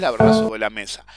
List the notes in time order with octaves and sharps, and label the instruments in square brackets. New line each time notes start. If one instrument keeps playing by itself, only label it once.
[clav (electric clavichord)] A3 F#5